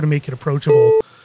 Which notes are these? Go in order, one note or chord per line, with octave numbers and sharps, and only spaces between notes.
A4